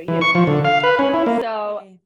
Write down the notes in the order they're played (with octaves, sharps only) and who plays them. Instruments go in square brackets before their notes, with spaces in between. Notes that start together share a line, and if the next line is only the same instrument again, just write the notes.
[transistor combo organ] E3
C#6
F3
D3
F5
B4
C#4
E4
A#3